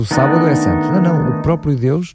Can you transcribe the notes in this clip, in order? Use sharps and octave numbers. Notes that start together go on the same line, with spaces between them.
D#3 A3 B3 D4 D#4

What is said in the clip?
o sábado é santo. Não, não, o próprio Deus